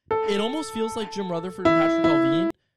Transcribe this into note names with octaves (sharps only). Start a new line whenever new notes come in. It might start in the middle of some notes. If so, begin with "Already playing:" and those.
A4
E4
E4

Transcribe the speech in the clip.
it almost feels like Jim Rutherford and Patrik Allvin